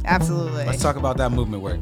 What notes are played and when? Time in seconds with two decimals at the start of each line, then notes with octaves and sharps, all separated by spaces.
0.11 F#3
0.21 E3
0.31 D3
0.40 C3
0.50 B2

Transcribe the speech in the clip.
absolutely. Let's talk about that movement work.